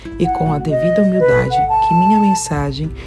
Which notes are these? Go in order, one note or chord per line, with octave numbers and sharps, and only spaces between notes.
F#5
D#5
B4
F#5
A5